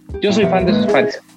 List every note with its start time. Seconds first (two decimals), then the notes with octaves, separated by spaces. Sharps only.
0.14 G4
0.29 A#2 E4 G5
0.42 B2 F3 G4 A#4 E5 F#5
0.67 A2 G#3 A#3 B4 C5 D#5
0.86 C#4 E4 G#4 C5 D#5 E5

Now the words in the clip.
yo soy fan de esos pares.